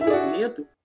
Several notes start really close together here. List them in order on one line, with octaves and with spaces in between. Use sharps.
E5 E4 G#4 D5 F#4